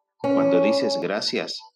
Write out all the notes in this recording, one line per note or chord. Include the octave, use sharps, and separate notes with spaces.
C#4